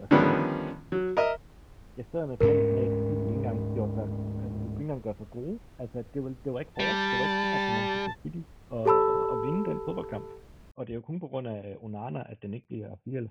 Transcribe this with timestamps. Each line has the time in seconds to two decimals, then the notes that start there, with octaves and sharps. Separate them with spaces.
0.11 D3 D#3 F3 G3 B3 C#4
0.92 F#3
1.17 A#4 D#5 E5
2.40 D2 G#2 C#4 A#4
6.80 G3 A5
8.85 G4 A4 A5 B5 E6